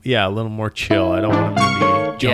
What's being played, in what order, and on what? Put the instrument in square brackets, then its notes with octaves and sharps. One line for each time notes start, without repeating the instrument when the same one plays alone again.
[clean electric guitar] E4
[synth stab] G#2 E3 D4
[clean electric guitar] C2 [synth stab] F5 C#6
[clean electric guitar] D#3 A3 C#5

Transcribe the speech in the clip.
Yeah, a little more chill. I don't want him to be Yeah.